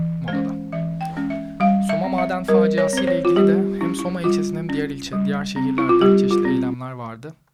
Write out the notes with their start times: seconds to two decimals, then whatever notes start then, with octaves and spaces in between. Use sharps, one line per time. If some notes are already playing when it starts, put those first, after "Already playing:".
Already playing: E3
0.28 G#3 C#4 C5
0.72 E3 E5
1.01 G5
1.17 G#3 C#4
1.30 E5
1.60 G3 F5
1.89 E5
2.04 C4
2.18 E5
2.48 G3 A#4
2.78 C#5
2.93 C4 C5
3.07 C#5
3.25 F4
3.36 G3 G4
3.81 C#4 E4
3.99 E4
4.24 G3 F4
4.69 C#4
5.13 G3
5.56 C4
5.78 E4
5.89 F4
6.01 G3 G4
6.31 F4
6.45 C4